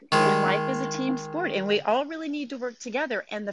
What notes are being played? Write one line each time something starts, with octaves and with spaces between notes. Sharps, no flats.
D#3 G#3